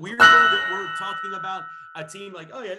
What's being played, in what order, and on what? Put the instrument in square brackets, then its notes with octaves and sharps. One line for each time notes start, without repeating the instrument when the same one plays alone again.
[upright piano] E6 F#6 A#6 F#7